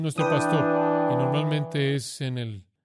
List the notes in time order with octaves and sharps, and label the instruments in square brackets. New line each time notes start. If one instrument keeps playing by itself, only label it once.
[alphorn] E3 [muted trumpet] D4 [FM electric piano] B4 G5 D#6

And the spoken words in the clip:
nuestro pastor. Y normalmente es en el